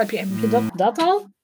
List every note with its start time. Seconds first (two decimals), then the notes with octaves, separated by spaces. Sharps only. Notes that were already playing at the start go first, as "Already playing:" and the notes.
0.29 A2